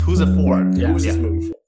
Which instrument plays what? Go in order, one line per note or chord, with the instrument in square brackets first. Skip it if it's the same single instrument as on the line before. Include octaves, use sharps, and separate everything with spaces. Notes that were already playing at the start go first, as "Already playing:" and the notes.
Already playing: [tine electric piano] E2
F#3
C#4
E2
E4